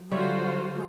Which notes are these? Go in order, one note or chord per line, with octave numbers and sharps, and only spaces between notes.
D3 F#3 G3 F4 F#4 C5 C#5 E5